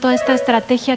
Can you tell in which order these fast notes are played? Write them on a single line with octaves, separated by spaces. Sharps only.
D#5 E5 C#5 B4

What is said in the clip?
toda esta estrategia